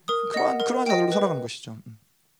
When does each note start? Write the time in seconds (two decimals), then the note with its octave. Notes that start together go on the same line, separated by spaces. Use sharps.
0.08 A#4 D#6
0.34 D#5 F#5
0.60 A#4
0.86 D#5 G5
1.12 B4